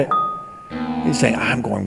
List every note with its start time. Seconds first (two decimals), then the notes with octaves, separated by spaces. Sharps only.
0.11 D#6
0.72 D#2 B3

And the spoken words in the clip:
it. He's saying, I'm going